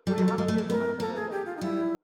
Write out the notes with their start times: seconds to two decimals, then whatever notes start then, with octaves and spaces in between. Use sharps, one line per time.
0.07 G3 A4
0.18 F#3
0.28 G3
0.38 G#3
0.48 A3
0.58 A#3
0.69 B3 A#4
1.00 A#3 A4
1.16 G#4
1.31 G4
1.46 F4
1.57 D#4
1.61 G3 E4